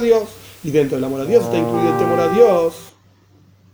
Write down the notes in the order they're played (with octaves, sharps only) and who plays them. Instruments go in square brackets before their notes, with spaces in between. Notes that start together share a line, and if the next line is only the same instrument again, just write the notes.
[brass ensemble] A#2
[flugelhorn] G4